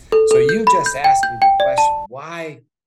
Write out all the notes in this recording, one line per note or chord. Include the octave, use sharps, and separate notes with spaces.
A4
A4
G6
B5
G6
G5
G6
G5
D5
A5